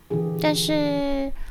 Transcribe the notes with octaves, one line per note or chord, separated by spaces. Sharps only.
A#2 D3 E3 D4 G4 G#4